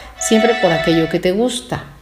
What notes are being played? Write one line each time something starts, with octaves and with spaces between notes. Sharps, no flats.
E5 F#5 A6 B6